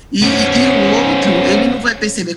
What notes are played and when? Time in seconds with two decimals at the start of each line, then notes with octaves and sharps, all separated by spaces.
0.22 B3 C#4